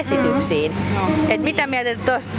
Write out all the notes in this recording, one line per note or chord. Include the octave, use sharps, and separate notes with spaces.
C#4
D#4
D#4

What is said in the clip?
esityksiin. Mm. No. Et mitä mieltä te,